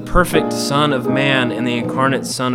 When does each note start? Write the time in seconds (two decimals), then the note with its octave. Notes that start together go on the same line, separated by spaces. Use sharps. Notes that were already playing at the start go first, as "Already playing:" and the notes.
Already playing: D#3 G#3 B3
0.31 A#2 G#3 D4 F4 G#4
1.05 D#3 G#3 D#4 G#4
1.79 B1 A#2 F3 B3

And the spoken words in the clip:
perfect Son of Man and the incarnate Son